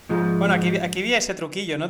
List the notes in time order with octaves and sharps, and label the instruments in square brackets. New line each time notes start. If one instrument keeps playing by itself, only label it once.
[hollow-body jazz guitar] G#2 F3 G#3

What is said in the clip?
Bueno, aquí, aquí vi ese truquillo, ¿no?